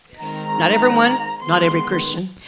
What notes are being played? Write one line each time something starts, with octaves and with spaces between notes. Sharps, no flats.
D#3 G#3 C4 A#5
D#3 G#3 B3 C6